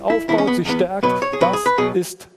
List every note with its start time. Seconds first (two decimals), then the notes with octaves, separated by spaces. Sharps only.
0.10 E4
0.28 E2 E3 B3 E4
0.38 C#4
0.47 B3
0.65 E2 E3 B3
1.03 B2 F#3 B3 B4
1.22 C#5
1.33 G#4
1.41 B2 F#3 B3 B4
1.53 G#4
1.66 B4
1.78 B2 F#3 B3 G#4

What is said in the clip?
aufbaut, sie stärkt, das ist